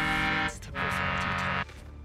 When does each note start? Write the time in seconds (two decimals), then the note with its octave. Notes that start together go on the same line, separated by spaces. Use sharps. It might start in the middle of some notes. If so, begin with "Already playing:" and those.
Already playing: D#3 G3 C4 D#4
0.74 F2 C#3 F#3